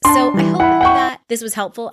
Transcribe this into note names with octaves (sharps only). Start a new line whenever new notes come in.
D4 A5 C6
E3 G3
E4 F#5 B5
F#5 G5 C#6